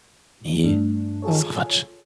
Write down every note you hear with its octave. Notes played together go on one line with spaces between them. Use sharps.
G2 A3 D4
F4 G#4 A4 C#5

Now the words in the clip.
Nee, das ist Doch. Quatsch.